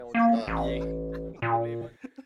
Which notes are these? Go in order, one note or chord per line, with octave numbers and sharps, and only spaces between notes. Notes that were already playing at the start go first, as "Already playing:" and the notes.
A#3
A1
A#2